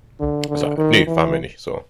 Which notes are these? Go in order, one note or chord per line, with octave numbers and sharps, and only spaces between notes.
D3
D3
D#3
E3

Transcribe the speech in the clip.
Also, nee, waren wir nicht, so.